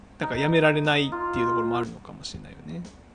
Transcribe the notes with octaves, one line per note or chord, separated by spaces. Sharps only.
D#4
F4